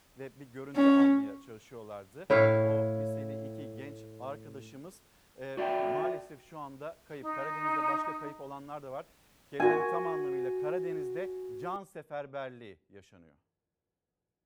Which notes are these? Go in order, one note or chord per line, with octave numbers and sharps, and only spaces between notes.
C#4
A2 E4 C#5 F5
F#4 D5 E5 F5 G5
D#4
F#4 G#5